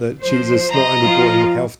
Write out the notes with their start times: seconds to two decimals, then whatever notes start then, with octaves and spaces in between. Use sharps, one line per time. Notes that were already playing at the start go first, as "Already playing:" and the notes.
0.20 F3 C5
0.70 D#5 A#5
1.01 F3 F4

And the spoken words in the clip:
that Jesus not only brought him health